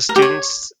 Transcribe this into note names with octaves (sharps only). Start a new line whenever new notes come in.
A#4
G4
C#5